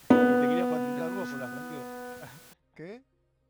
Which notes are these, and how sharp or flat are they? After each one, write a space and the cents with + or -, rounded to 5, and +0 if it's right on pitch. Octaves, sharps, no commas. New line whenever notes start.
B3 +0